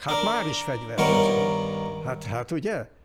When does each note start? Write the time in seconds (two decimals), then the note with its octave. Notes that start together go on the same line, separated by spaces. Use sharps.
0.09 D4 A#4
0.98 G2 D#3 B3 A#4 C#5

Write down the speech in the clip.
Hát már is fegyverkezünk. Hát, hát ugye?